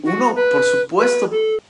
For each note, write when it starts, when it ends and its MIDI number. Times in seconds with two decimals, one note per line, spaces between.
0.05 0.30 66
0.35 0.81 71
0.98 1.23 71
1.31 1.55 69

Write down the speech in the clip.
uno, por supuesto,